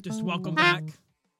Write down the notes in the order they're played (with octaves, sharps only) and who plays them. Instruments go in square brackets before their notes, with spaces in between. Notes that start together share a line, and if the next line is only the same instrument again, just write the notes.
[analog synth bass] A3
F#3
D#3
[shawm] D#4
[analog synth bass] D#3 [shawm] F4